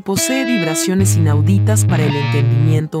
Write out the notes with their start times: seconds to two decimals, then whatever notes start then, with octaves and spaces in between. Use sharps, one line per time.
0.18 E4
0.99 G#2
1.89 B1
2.10 A#2 A#5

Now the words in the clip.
posee vibraciones inauditas para el entendimiento